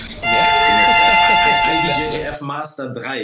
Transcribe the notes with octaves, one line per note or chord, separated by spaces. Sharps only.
F5 A5